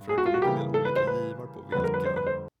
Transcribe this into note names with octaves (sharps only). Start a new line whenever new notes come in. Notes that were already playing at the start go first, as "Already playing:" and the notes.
Already playing: G2
G#4
F#4
F4
F#4
C#3 E3 G3 A#3 G4
A4
B4
C5
B4
F2 D3 G3 B4
A#4
B4
C5
B4
C5